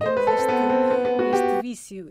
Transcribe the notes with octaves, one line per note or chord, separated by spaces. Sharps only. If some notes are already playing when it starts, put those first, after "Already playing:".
D#5
C5
B4
A4
C4
B3
C4
B3
B3
F#4
G4